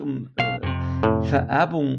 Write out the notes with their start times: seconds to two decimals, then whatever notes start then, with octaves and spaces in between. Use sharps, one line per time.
0.39 B1 F5
0.63 F2 C3
1.03 A2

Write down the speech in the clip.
um äh, Vererbung